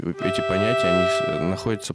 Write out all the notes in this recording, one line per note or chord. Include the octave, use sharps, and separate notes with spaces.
G4 E5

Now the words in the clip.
эти понятия, они находятся,